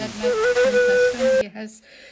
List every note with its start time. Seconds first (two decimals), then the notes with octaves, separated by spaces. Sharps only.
0.23 B4
0.33 A4
0.44 B4
0.55 B4
0.64 C5
0.72 B4
1.20 C5